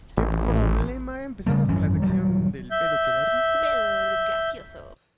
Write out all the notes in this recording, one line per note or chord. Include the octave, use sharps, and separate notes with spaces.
A1
C#3 G3 A3
G#1 F#2 E3 C#4
D#1 G2 F#3 G3
E5 G6